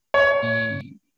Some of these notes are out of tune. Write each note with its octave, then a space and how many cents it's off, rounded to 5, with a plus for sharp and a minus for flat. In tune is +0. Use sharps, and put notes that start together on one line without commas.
C#5 +20